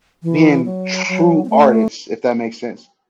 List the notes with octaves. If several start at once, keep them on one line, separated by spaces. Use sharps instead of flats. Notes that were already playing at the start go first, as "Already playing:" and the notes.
E3
F#3
F#3
C4
A3